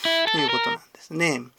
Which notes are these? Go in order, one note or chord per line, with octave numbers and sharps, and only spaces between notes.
E4
A4
A4
A#4